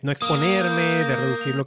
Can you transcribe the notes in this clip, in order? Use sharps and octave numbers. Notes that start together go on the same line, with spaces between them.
A#3 D#6
G6
A#6
F7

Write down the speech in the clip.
no exponerme, de reducir lo